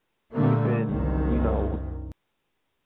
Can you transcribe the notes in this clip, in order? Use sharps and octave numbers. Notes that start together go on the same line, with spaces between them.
A#2 D3 G3 A3 A#3
F#1 C2 D#3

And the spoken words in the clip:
we've been, you know,